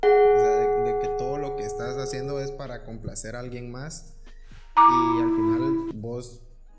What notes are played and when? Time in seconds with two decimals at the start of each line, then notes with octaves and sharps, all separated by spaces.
0.03 G#4 F#5
4.77 E4 A#5 D6